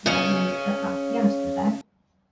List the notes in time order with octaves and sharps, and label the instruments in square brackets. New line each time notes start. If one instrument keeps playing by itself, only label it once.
[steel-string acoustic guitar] C#3 C#4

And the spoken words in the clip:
Jā, viņi ir tā kā jāstudē.